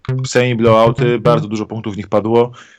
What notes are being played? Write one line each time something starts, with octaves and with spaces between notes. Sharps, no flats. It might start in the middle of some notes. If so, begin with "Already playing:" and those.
C3
A#2
C3
C#3
D3
D#3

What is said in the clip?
semi-blowouty, bardzo dużo punktów w nich padło.